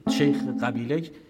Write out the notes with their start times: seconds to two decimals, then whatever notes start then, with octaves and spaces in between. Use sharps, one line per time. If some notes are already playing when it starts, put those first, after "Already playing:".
0.07 A3 C4 C#4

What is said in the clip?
شیخ قبیله